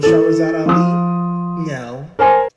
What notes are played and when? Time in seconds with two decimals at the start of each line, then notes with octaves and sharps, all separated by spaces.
0.03 E3 A4
0.66 F3 D#6
2.19 A#4 C5 G#5